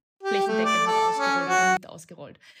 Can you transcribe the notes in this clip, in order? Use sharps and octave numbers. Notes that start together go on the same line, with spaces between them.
G4
A3
D5
A4
C#4
F#4